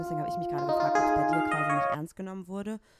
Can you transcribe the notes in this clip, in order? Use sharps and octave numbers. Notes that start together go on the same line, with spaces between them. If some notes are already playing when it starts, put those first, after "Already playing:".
Already playing: F4
F4
D#4
F4
G#4
F5
D#5
C#5